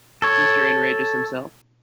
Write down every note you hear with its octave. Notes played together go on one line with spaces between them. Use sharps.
A4 C#5